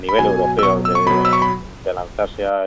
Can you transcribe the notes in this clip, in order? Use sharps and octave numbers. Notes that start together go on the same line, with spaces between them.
B5
B2 F#3 G#5
E6
B2 F#3 C#6
E6
C#6
B2 F#3 B5
E6
C#6
B5